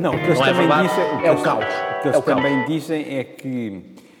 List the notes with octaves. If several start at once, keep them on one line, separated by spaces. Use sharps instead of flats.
D#3 A#3 F4
C4 A#4 F6
A4 D#5 B5
D4 F#4
G4 B4 C#5 E5 F#5
A4 B4 B5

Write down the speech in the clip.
Não, o que eles é também verdade, dizem. O é o caos. O que eles é também caos. dizem é que.